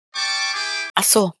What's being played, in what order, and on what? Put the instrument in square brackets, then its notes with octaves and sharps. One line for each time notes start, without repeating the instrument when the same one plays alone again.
[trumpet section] G3 D5 G5 A5 C#6 D6
E4 G4 G#4 G#5 D6